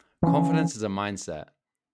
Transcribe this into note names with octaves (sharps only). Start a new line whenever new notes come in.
E3 F3 C#4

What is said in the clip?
confidence is a mindset.